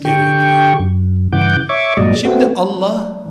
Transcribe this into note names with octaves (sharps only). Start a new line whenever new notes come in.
D3 G4 G5 C#6
F#2
G2 C#3 E3 F#5 D6 G6
C#5 E5 C#6 D6
G2 A#2 F#3 G#3 D5 D#5
A3 B3 C4 F#4